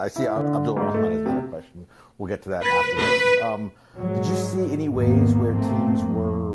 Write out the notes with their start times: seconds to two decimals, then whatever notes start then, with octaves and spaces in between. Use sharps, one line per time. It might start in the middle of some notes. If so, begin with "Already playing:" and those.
0.16 E4
0.36 D3
0.77 G#2
0.94 A3
1.26 C3
2.62 B4
2.97 B4
3.95 G#2 F#3 G#3
4.91 G#1 E2 D#3 A#3 B3
5.50 A2 A3 A#3 C4
5.94 F2 A#3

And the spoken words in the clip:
I see Abdul Rahman has another question. We'll get to that after this. Um, did you see any ways where teams were